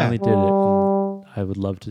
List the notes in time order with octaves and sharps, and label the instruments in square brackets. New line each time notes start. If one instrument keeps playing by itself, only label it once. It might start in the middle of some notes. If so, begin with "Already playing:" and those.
[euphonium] G3